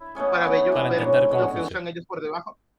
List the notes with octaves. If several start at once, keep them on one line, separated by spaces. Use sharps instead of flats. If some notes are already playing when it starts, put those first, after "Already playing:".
Already playing: E4
B2 A3 C#4 G#4
C#3 E3 A3
G#3 B3 D4
G#2 F#3 C#4
D3 G#3 C#4 F#4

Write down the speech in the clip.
para, ver, entender cómo lo que usan ellos por debajo.